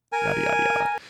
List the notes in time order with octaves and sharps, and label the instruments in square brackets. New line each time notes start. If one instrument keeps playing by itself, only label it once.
[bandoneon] A#4 G#5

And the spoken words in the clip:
yada yada yada.